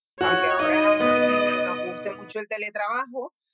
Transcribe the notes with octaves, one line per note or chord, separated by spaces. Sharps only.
F#4 C#5
D#4 D#5
B3 D#5